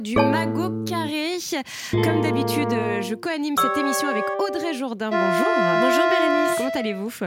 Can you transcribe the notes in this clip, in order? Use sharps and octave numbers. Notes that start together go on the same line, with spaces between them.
A2 G#4 C#5 A5
A2 G#3 A#3 F4 A4
G4 C#5 D5 E6
F4 E5